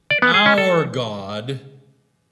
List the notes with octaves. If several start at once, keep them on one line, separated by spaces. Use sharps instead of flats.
D5
B3
G#4
C#4
A4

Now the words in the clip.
our God,